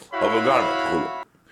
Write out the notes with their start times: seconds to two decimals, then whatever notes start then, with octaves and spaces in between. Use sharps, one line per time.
0.13 E4 F#4 C#5 F5 B5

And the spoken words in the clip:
of a garment. Chulu.